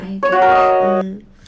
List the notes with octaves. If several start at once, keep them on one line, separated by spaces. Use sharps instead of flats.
C#5
F#4
A#4
D#5